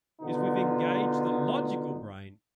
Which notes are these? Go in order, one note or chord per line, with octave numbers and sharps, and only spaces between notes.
B2 D3 B3 D#4 F4